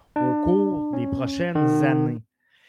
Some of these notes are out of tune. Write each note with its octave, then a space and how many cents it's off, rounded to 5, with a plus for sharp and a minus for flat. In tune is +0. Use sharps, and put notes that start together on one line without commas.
D4 +30
C#4 -5
D#3 -35